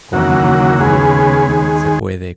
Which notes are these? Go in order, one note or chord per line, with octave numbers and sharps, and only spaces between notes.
D#2 C#3 E3 F#3 A#3 F#4
D#2 C#3 G#3 B3 G#4
D#2 D#3 G#3